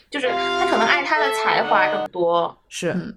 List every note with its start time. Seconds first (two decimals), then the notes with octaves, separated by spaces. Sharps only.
0.25 C3 F4 F5
1.15 A4 E5
1.60 D3 D#4 F#5